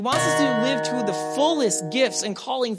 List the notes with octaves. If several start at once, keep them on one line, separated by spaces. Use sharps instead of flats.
D#3 F#4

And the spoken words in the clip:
wants us to live to the fullest gifts and callings